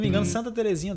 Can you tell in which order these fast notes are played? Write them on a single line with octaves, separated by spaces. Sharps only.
C#3 F#2 F3